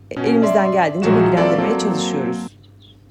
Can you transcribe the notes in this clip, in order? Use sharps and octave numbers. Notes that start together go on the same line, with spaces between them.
B2 C#4
D5 E5 C6
A#1 F3 F#3 G#3 F#4 E7
C4 E4 F4 A4 D5
F#3 A#3 C4 A5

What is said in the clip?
elimizden geldiğince bilgilendirmeye çalışıyoruz.